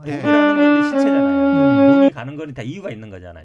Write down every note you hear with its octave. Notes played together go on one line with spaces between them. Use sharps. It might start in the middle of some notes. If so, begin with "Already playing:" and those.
D4
D4
C#4